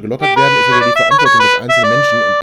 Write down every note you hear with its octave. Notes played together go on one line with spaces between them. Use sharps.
G4
B4
C#5
D5
E5
C#5
B4
C#5
B4
E5
D5